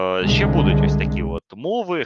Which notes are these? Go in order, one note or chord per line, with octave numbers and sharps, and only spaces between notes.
C2 D3 G#3